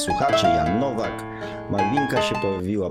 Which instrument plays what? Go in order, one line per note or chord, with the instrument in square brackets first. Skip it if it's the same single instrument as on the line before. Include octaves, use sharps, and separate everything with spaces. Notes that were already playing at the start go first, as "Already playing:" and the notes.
Already playing: [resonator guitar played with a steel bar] D4
G#5
F5
A2 E5
F5
A2
A2
G#3
A2 G#5
G#5
G#3 A5
A5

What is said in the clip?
słuchaczy. Jan Nowak, Malwinka się pojawiła,